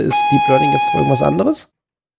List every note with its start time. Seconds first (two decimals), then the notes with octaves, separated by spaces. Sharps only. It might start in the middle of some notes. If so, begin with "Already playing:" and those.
0.11 G#5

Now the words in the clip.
Ist Deep Learning jetzt noch irgendwas anderes?